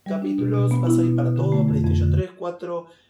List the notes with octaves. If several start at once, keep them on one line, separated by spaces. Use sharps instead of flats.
G3
D4
B2
B2
B3
E4
B2
B2
D3
A3
F2
F2
D3